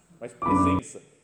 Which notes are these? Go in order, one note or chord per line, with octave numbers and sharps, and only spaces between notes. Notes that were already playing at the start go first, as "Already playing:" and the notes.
D6
F#2 F#3 B3 D4 B5